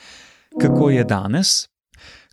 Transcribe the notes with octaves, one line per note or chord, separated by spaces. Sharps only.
C#3 F3 B3 D#4